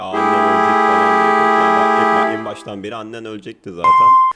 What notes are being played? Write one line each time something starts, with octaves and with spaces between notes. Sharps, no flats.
A3 E4 G4 G#4
C6